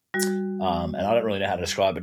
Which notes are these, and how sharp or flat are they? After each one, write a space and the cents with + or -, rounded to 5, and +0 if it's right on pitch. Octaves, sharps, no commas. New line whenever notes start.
G3 +0 F#4 +0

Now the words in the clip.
Um, and I don't really know how to describe it.